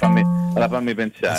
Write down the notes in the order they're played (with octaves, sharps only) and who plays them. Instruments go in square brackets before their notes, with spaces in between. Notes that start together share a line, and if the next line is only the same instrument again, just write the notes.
[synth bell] F3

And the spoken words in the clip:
fammi, allora fammi pensare.